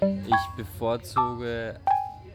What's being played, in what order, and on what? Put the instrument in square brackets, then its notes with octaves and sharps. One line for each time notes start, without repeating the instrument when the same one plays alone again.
[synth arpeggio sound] G3
G5 B5 C#6 G#6
A5 D6 E6
G5 G#5